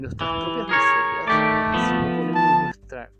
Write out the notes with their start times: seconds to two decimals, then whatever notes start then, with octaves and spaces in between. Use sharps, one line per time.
0.21 E3
0.69 G#4 A#4 C#5
1.28 D#3 A3 G4 D5
1.74 F3 B3
2.35 A5